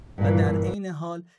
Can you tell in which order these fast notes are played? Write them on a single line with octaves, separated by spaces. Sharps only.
G2 A#2 E3